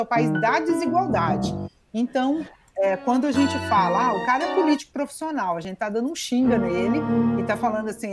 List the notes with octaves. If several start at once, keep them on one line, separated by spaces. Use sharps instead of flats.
D#3
F#6
A4
E4
B2
E1
C2
G1
C#4
F#2 E4 A5 B5 F#6
D#2 D#3 F3 A#3 A#5
C#4 D#4 F#4 D5
D2 A2 A#3